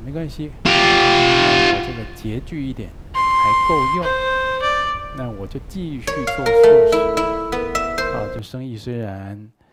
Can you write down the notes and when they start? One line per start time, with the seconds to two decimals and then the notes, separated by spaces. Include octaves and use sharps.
0.66 F4 G4
3.15 C6
4.03 C5
4.62 D5
6.07 C#5
6.27 F5
6.46 A#4
6.63 A3
6.92 E4
7.17 E4
7.52 B3
7.75 E5
7.98 C5